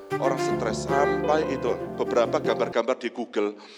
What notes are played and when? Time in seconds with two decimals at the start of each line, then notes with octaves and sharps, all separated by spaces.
0.11 D3 G4
0.24 F4
0.30 F3
0.37 F4
0.50 D2
0.70 D2
0.88 F3 G4
1.09 D4
1.27 F4
1.47 C3
1.67 F3 G4
1.79 F4
1.87 A3
1.93 G4
2.05 D4 G4
2.25 C3 F4
2.44 F3 G4